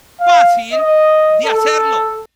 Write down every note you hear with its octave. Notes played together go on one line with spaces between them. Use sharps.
F5
D#5
A4